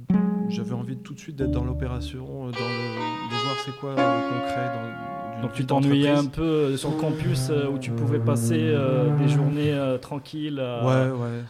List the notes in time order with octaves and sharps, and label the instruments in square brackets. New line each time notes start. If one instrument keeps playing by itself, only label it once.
[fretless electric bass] F#3 G#3
[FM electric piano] D2 D4
[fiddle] G4 B4
D#4
G#4 G#5
[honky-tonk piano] C#4 F4 C#5
[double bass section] D#3
C3
A#2
D3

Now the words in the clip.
j'avais- envie tout de suite d'être dans l'opération, euh, dans le, de voir c'est quoi le concret dans d'une Donc tu t'ennuyais un peu euh, sur le campus euh, où tu pouvais passer euh, des journées euh, tranquilles à, Ouais, ouais.